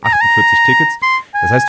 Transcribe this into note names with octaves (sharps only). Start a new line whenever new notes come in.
A#5
G#5
A#5
C6
G#5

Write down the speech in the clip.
48 Tickets. Das heißt,